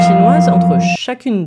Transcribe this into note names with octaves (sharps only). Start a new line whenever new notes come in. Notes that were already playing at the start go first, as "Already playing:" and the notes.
Already playing: F#2 F3 F5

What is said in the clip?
chinoise, entre chacune